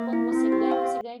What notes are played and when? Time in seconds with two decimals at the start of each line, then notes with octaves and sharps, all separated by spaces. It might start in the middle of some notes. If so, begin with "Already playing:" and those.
Already playing: A#3 E5
0.13 E4
0.32 C4 E4
0.52 G4
0.71 F5